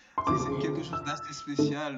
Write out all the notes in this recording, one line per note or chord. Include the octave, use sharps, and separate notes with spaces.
C6
D2 C3 F3 D6
E6
D3 A3